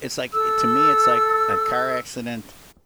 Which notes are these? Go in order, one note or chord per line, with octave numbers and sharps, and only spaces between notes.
A4 E6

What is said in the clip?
It's like, to me, it's like a car accident